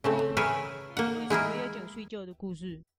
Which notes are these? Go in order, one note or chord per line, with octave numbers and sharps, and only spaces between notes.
C#3 A3 C4
G#4 A#4 B4 C#5 E5 G#5
A#3 F#5
G#3 E4 G#4 A#4